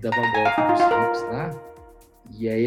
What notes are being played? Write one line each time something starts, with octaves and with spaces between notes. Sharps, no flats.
A#5
A#5
G#5
F5
D#4
F4
F4
A#4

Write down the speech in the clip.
dava golpe nos hippies lá. E aí,